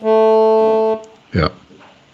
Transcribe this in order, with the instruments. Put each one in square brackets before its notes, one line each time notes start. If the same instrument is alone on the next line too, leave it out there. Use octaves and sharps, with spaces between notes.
[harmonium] A3